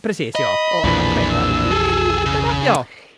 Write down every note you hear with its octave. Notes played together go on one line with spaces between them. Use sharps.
D#5 B5
B1 F2 A#2 E3 D4
E6
G#4 A4
C#3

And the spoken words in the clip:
Precis, ja. Och var creddad i TV-nyheterna. Ja,